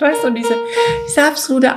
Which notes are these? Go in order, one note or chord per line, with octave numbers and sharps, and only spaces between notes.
A#4
A#4
A#4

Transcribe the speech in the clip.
weißt du, und diese, diese absolute